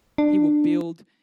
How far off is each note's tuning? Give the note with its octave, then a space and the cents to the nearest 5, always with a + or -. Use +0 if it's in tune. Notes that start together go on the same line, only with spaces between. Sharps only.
D4 +20